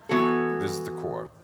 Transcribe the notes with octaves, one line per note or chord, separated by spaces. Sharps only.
E3 B3 F#4 A4